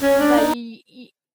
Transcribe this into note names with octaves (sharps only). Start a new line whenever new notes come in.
C#4
D4
D#4